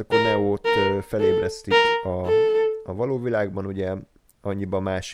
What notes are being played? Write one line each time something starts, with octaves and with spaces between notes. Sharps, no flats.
A#4
A#4
A4
A#4
A4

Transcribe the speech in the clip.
akkor Neót felébresztik a, a való világban, ugye annyiban más